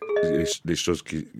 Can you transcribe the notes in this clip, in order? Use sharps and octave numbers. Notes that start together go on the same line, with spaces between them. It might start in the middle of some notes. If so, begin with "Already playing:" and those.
A4
G#4
D#5